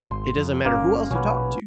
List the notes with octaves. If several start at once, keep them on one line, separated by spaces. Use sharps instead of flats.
G#1 C6
F2
G1 A#3 C#4
A#1 B2 B3 C#4